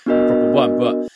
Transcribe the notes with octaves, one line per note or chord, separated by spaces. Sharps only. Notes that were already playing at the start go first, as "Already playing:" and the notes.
B3 D4 F#4 A#4 D#5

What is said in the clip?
the proper one. But